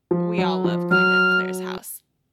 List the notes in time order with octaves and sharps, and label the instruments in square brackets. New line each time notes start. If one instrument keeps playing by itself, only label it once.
[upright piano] F3
F#3
F3
[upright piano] F#3 [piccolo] F6